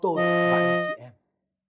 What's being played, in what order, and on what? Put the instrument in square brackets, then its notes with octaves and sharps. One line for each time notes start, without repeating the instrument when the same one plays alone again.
[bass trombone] F3 [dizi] D#5